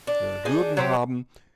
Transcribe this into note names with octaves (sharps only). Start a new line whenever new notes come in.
D4
D4 D#4 G#4
F#3 C4 G4